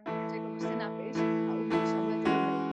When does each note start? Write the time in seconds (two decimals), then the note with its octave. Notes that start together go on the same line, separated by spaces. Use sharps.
0.06 E3 A3 E4
0.60 E3 A3 E4
1.15 E3 A3 E4
1.70 E3 A3 E4
2.25 E3 G#3 C#4 F#4